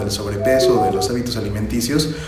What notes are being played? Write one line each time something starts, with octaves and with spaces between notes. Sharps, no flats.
E5
F#4
F#5
G4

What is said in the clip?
del sobrepeso o de los hábitos alimenticios